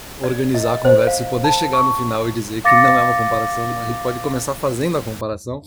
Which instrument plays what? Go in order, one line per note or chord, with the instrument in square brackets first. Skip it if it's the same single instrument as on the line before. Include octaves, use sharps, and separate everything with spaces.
[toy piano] D5
D#5
C5
F5
A5
C#6
[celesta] F5 D6 A6 A#6 C#7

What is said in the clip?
organizar a conversa e poder chegar no final e dizer que não é uma comparação, a gente pode começar fazendo a comparação.